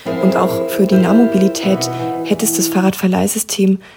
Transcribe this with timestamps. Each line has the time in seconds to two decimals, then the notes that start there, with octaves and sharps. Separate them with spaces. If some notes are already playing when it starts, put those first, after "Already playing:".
0.05 F3 C4 E4 G#4 A#4 C5
0.92 E4 F4 G4 A#4 C5
1.62 B2 E3 B3 D#4 F#4 B4
1.99 E3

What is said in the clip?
Und auch für die Nahmobilität hätte es das Fahrradverleihsystem